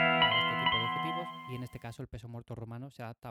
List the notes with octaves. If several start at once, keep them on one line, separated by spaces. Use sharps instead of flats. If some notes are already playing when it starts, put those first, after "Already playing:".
Already playing: E3 B3 E4 F5
B5
C6
B5
C6